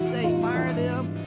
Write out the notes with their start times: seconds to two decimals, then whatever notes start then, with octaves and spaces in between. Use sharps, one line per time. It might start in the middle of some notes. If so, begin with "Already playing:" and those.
Already playing: E3 G#3 E4 F#4
0.13 A2
0.23 D#4 F4
0.34 G3
0.55 E3 D4 E4
0.76 G#2
0.97 G3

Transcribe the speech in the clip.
say fire them